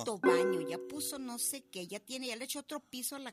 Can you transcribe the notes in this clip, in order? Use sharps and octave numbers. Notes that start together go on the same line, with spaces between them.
C#4 F#4 B4